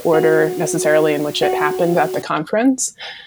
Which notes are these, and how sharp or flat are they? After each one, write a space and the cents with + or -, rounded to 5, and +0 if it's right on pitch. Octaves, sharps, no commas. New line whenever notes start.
F#4 -20
F#4 +10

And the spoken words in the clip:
order necessarily in which it happened at the conference.